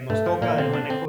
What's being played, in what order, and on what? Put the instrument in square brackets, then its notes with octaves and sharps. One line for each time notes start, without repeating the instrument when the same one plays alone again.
[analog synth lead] G2 [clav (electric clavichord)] A3
[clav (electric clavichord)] F3
[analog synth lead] A#2 [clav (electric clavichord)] A#3
[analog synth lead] D3 [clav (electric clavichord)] C4
[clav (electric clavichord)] D4
C4